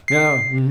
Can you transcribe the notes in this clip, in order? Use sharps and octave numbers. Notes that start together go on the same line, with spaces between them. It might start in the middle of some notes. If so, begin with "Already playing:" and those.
C7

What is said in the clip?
Ja.